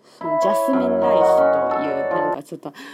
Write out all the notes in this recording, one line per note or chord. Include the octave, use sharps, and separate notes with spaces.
E4
C#5
F#2
D#3
F#4
C#4
A4
D5
F3